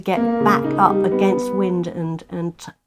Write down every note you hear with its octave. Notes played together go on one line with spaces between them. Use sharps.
A#3
C#3
D#4
G3
B3